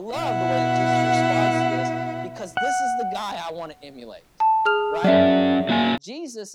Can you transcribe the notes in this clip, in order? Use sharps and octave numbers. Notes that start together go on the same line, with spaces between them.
B2 E4 F#5
F#5
A5
G#4 F6 F7
F#3 C#4 D5 E5
F#3 A#3 G#5